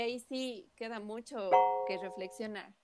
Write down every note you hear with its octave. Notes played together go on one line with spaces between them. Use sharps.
G#4 C5 F#5 A#5 C#6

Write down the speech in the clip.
ahí sí queda mucho que reflexionar.